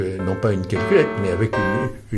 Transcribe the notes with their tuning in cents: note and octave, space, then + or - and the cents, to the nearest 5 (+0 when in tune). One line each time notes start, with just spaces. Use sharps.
A4 +5 C5 +0
F#3 +0 A3 +10 G4 +0
D#4 +0 G4 -25 C5 +10